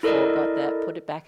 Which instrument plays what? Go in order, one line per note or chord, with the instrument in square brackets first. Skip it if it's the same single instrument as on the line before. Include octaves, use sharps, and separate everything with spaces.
[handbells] E4 A4 A#4 D5 D#5